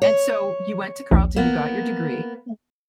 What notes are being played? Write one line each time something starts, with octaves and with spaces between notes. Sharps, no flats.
C#5
A#1 D#2
A#3 B3